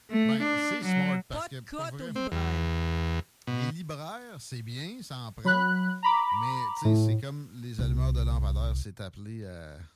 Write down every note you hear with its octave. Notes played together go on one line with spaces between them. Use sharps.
A3
D4
F#3
C4
E2
B2
F#3 B5 F#6
A#5 B5 D6
A2
C2